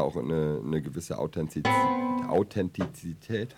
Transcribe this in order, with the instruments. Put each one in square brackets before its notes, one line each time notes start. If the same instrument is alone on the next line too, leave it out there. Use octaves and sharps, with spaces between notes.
[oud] B3 C4